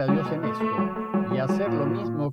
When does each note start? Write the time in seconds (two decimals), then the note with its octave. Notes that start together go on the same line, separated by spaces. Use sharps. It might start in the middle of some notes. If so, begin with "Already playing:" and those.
0.08 F#3
0.25 B2
0.43 A3
0.60 A3
0.78 F#3
0.96 A3
1.14 F#3
1.31 F#3
1.49 F#3
1.66 A#2
1.84 A#2
2.02 A#2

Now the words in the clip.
a Dios en esto y a hacer lo mismo